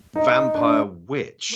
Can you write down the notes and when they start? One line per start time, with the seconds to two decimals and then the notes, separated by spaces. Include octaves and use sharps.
0.16 D#4
0.55 D4